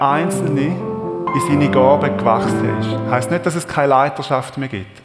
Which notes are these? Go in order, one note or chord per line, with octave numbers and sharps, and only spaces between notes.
G3
C3
F2
A3
F3
F3 C6
G2
D4
A3
G3
A2
E4
C4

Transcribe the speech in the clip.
Einzelne in seine Gaben gewachsen ist. Heißt nicht, dass es keine Leiterschaft mehr gibt,